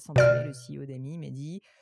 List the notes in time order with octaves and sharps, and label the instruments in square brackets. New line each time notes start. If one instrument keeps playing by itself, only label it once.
[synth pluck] B2 D5 F6